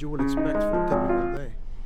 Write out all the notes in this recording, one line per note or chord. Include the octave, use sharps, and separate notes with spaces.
C#3
D#4
G#3
F3
G#1
F4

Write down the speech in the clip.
you would expect for a typical day